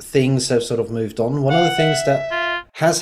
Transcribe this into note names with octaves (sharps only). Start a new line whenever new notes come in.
F5 F#5
E5
F4